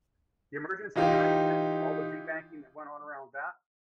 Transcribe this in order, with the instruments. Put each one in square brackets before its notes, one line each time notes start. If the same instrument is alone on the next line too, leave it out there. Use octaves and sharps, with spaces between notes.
[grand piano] E3 D#4 F4 G4